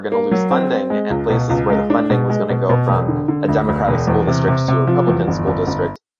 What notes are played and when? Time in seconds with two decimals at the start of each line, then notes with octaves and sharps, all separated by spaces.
0.12 A#3
0.31 F#3
0.50 C4
0.70 C4
0.90 G#3
1.10 C#2
1.30 B2
1.50 C#2
1.69 G#3
1.90 D4
2.10 B2
2.30 G#3
2.50 B2
2.69 B2
2.89 E1
3.08 D3
3.28 D3
3.49 D2
3.69 D2
3.88 E1
4.07 E2
4.27 C3
4.48 C3
4.68 C3
4.87 F3
5.08 E2
5.28 G1
5.47 G1
5.67 G1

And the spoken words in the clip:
going to lose funding and places where the funding was going to go from a Democratic school district to a Republican school district